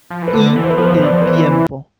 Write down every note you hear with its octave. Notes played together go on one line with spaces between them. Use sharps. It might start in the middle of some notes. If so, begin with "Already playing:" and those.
F3
E3
B4
D3 A4
E3
C5
B4
F3 A4
B4
C5
E3 D5
F3 C5
E3 B4